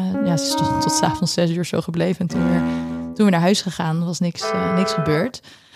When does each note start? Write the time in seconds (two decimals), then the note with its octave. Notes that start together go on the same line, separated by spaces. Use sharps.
0.14 C#4
0.50 D#4
2.31 E2
4.42 G#3 A3 G4 A4 B4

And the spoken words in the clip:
ja, ze is tot, tot avonds zes uur zo gebleven. En toen weer, toen we naar huis gegaan, was niks, niks gebeurd.